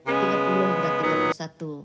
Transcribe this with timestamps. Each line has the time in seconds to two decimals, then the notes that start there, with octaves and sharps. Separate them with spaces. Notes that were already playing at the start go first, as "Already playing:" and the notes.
0.07 C#3 G#3 B3 C#4
1.02 A#2 F#3 B3 D#4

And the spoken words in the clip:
30 hingga 31.